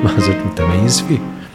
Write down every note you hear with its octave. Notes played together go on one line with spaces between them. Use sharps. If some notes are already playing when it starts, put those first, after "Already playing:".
Already playing: F3 A3 D#4
C5 D#5
C#3 F#3 C4 D#4 A#4 C#5